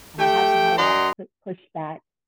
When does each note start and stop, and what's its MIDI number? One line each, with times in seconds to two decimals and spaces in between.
0.19 0.74 57
0.19 0.74 67
0.19 0.74 79
0.78 1.10 42
0.78 1.10 74
0.78 1.10 75
0.78 1.10 78
0.78 1.10 82
0.78 1.10 84